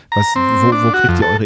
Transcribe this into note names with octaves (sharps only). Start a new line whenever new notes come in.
A#5
C4
D4
F#4
F2
A4